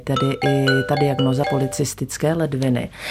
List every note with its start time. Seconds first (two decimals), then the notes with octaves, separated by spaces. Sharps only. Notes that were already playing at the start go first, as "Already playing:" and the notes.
0.16 B4 E6
0.42 D5 G5
0.67 B4 F#6
0.93 D5 G5
1.19 B4
1.44 D5 G5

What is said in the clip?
tedy i ta diagnoza policistické ledviny